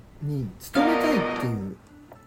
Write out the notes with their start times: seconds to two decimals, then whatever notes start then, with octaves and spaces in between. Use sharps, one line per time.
0.75 B2 F3 B3 A#4 D5 D#5 F5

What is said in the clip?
に勤めたいっていう、